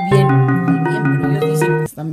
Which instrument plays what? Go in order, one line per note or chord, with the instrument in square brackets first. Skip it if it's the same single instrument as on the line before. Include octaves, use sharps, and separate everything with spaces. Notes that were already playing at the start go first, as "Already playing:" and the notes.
Already playing: [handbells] G5
[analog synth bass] C#3 [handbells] G4
[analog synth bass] C3 [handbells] C#4
[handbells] C#4
[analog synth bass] F3
[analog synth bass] E3 [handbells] C#4
[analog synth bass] D#3
[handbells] F4
[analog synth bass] D3
[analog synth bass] C#3 [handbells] C#4
[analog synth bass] D#3
[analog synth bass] D3 [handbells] C#4
[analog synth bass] D#3 [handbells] A#4
[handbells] F4